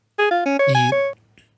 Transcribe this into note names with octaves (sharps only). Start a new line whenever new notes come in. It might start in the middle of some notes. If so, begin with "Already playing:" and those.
G#4
F4
C#4
C#5
G#5
C#5